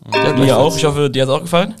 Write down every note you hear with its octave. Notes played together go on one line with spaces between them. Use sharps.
C#4 G4 D#5 A#5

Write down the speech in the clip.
Und Ja, mir auch, ich hoffe, dir hat es auch gefallen.